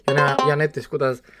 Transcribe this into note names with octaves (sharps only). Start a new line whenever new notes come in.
C#5
C5
C#4
C4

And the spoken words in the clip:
ja ja näiteks kuidas